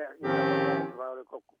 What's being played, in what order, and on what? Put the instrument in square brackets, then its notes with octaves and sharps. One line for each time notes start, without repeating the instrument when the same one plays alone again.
[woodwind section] A2 D#3 F3 C4 C#4 G4